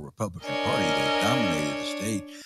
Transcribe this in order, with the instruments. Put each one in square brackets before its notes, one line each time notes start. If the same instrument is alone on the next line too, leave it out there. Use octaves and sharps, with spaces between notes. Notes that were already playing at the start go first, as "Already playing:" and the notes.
[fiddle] D4 C#5 [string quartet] A#4 D#5 G#5